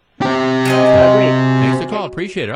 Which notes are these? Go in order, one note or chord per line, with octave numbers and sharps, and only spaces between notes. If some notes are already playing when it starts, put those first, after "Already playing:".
C4 G4
F#3 G#4 D#5